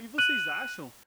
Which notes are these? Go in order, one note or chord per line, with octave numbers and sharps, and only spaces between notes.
F#6 D#7 F#7